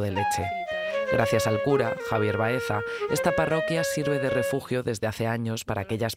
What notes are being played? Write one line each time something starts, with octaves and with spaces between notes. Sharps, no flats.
A#5
G#5
F5
D#5
C#5
C5
C#5
G#4
C5
C5
A#4
G#4
A#4
C5
C#5
D#5
C#5
C#5
C#5